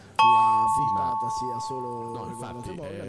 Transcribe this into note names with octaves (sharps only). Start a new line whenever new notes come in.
A5 C#6